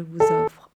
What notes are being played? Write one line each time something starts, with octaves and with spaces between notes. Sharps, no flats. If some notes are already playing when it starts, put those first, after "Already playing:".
A4